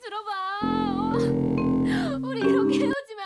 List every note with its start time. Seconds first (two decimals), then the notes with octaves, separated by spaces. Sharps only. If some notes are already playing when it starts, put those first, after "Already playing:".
0.62 F1
1.11 C#3 A#4
1.58 C4
2.42 F#2 C#4 G4
2.63 G#2